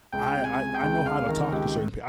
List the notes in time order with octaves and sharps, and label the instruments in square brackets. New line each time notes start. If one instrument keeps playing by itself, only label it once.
[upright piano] C#2 [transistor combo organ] G5
[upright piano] C3
[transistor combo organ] G#5
[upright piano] C#2
[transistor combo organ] G5
[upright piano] C#2
[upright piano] C#2 [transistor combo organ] F5
[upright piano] D#3 [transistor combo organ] A#4
[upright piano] C#2 [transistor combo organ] G4